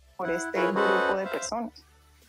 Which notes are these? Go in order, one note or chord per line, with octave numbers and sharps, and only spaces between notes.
E4 F#5
E4 F4 G#4 A#4 B4 C#5
C#4 F#4 A4 B4 C5 D#5
C5 E5 F5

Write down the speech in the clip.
por este grupo de personas.